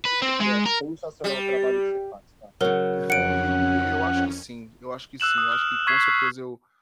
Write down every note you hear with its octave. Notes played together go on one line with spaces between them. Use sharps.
B4
C4
G#3
A#4
G3
C#3 F#3 A#4
F2 C#4 F#5 C#7 D7
E6 F#6 E7 F#7
D#6
F6
C#6 G#6 B6 C7